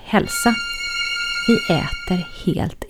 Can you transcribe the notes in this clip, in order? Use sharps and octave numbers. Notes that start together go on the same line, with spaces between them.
F6 C#7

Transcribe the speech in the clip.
hälsa. Vi äter helt